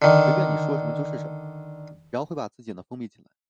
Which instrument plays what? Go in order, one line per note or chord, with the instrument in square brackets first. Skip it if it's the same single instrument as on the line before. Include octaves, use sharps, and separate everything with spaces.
[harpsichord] D3 D#3